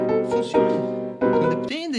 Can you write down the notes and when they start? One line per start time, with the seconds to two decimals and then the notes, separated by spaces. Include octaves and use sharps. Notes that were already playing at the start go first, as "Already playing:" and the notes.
Already playing: B2 G3 C4 D#4
0.09 A4
0.31 A#4
0.54 B2 G3 C4 D#4 A#4
1.21 B2 G3 C4 D#4 B4
1.33 A#4
1.44 B4